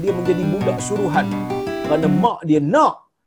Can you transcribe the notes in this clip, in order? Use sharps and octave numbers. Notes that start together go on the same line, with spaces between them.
B2
D4
G3
B2
B2
D4
G3
B2
G4
E4
C4
F#3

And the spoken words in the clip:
Dia menjadi budak suruhan. Kerana mak dia nak